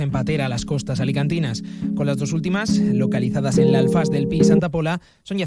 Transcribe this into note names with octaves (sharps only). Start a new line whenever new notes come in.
F3 G#3 C#4
F3 G#3 C#4
F3 G#3 C#4
F3 G#3 C#4
F3 G#3 C#4 G4 A#4
F3 G#3 C#4 G4 A#4